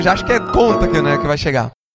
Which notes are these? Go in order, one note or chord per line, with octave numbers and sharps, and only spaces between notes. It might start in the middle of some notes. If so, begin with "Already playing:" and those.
Already playing: A2 F#3 A3 C4 F6
E6
D#6
D#6
A#2 F3 A3 C#4 E4 C#6
C#6